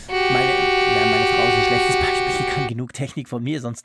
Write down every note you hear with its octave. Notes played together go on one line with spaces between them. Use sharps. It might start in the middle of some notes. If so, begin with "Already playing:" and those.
F#4 G4